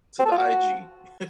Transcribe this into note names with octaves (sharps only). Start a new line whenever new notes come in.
C4
A4
F4
F#4